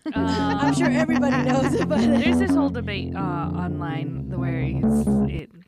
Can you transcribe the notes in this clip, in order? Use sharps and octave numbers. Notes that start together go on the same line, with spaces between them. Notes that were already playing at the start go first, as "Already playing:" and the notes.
F2 C#4
F1 C#4
D3 C#4
C4
F1 B3
F1 B3
D3
F1
F2
A3
F1 A#3
F2 B3
F2 C#4
F1
F2
D3
F2
D3
C3
C#2
C3
C#2
C#2 A3
C3 G#3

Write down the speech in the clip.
I'm sure everybody knows about it, but There's this whole debate uh, online the where it's it